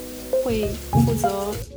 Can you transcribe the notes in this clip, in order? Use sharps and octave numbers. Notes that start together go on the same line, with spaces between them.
C5
D#5
F2 C3 D#3 A#3 G#5
F5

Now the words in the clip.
会负责